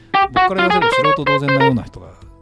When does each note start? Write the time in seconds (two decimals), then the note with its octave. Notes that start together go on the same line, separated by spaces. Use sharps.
0.15 G4
0.37 F#4
0.59 F4
0.70 G#4
0.82 A#4
0.93 C5
1.05 C#5
1.27 C5
1.49 C5
1.61 A#4